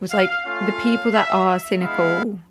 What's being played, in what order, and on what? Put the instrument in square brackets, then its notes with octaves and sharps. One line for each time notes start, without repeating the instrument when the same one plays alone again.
[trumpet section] F5
A3 C#4 F4 F5
E5
G#3 B3 E4 F5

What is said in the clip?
was like the people that are cynical